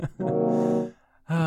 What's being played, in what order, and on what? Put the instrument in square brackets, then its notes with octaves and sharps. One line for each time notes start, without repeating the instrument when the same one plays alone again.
[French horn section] C3 D#3 F#3 A#3